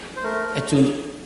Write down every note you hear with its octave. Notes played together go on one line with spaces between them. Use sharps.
C5
A3 A#4
A3